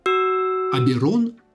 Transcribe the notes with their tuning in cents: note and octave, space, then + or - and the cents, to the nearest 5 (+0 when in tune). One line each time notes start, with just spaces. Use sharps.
F#4 +15 E6 +0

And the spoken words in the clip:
Аберон–